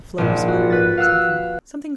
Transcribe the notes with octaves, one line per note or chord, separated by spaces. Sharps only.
A#1 G#2
F#4
B4 A6
F5 F#5 E6 F#6